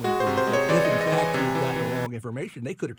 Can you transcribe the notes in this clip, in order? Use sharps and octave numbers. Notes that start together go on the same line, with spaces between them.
G#3 F#4
C5
C3
C5
G#3
C#5
E3 D5
D#5
G#3
D#5
E3
G#5
C3
E3
E3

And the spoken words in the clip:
when when if, if in fact he had gotten the wrong information, they could have